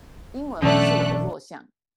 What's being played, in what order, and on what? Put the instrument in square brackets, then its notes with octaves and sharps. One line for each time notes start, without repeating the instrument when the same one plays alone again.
[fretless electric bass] B2 E3 F#3 [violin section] A3 F#6 [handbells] C#4 [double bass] D4